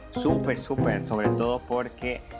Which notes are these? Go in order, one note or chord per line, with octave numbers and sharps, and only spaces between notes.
B3
C3 G#3
C3 E3 B3
A#2 F#3 B3 F4 G#4